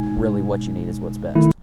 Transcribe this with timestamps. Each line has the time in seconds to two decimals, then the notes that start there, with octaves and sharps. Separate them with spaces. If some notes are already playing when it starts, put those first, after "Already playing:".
Already playing: B2 G#3 D#4 G#5
1.35 D#3 A3 E4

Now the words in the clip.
really what you need. Is what's best.